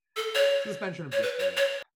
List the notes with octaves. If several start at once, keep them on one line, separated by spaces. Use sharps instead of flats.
A4
C#5
C#5
B4
C#5
C#5